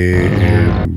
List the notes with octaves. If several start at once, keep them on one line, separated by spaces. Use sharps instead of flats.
G1
G#2
G#1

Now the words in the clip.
אה,